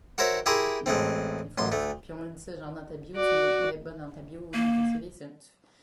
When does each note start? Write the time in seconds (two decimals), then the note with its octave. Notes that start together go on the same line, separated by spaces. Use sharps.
0.18 F#4 A#4 C5 C#5 E5
0.46 E4 G4 G#4 A#4 E5 C6
0.86 A1 G#3 A3 C4
1.58 A1 F#2 C6
1.72 D2 A3
3.16 F#4 D5
4.54 A#3